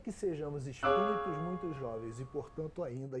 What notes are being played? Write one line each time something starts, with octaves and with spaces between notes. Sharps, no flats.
G#4 C#5 F5 D6 E6 F#6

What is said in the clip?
que sejamos espíritos muito jovens e, portanto, ainda